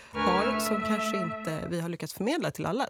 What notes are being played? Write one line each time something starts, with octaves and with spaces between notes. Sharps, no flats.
D2 A#4 B4 G#5 C#6 F6
A3 E5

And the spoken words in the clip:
har som kanske inte vi har lyckats förmedla till alla.